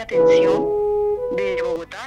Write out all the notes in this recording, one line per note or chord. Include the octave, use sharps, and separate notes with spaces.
D#2 C#3 E3 B4
G#4
B4